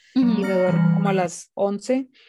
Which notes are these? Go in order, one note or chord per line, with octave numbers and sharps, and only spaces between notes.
F#3 A#3
D5 A#5 F6 A#6 C#7
E3 G3 F6
F#6 C7 D#7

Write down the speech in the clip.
y me duermo como a las once,